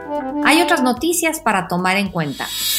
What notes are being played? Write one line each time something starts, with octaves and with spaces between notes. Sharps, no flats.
D4
C4
D4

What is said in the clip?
Hay otras noticias para tomar en cuenta.